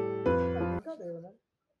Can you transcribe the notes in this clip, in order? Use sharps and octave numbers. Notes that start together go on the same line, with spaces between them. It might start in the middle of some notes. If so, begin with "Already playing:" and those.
Already playing: A2 G3 A4
F2 B4
F3